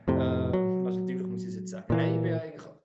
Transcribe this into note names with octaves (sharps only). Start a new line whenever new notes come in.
F2 A2 C3
F#3
A#2 E3 A#3